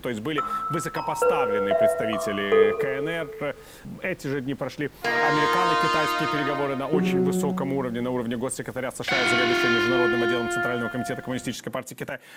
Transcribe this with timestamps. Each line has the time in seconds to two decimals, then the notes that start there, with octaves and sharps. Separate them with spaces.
0.38 E6
0.96 A#5
1.22 B4
1.71 E5
2.13 D6
2.52 A4
5.04 A#3 D#4 F4
6.93 F#3
9.09 F4 F#5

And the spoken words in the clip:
То есть были высокопоставленные представители КНР. Эти же дни прошли американо-китайские переговоры на очень высоком уровне, на уровне госсекретаря США и заведующего международным отделом Центрального комитета Коммунистической партии Китая.